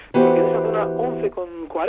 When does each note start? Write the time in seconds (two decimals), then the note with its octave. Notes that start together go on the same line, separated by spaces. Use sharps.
0.14 E3 B3 F#4 G4 C5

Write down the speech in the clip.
porque en esa zona 11,40